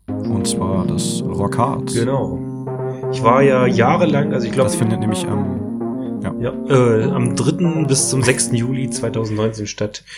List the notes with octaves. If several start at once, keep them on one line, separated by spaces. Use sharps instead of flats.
G#2 C4
A#2 A#3
G#3
F#3
F3
D#3
F3
F#3
C3
G#3
A#3
C4
C#4
C3
C3
C3
C4
A#3
G#3
G#3
C3 F#3
A#2
G#2
A#2 G#3
G#3
F#3
F3 A#3
F#3
F#3 C4
F3
C#3 A#3
C3 C4
G#2 C#4
A#2
A#2
C3
A#2 C4
G#2
A#2
C3
A#3
C#3 F#3
D#3
C#3
C3
A#2
C4
C3